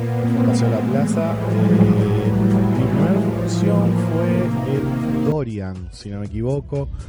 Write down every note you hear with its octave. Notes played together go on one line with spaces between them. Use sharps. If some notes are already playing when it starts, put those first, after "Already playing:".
Already playing: A#2 A#3 B3
C4
G#3
A2 E3 G#3
G3
F3
F#3
A2 E3
G3
G#3
F#3
A2 E3 F3
A#3
A#3
C3 D#3